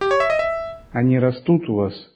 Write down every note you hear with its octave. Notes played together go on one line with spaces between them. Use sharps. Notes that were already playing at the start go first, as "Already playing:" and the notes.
G4
C#5
E5
D#5
E5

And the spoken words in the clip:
Они растут у вас,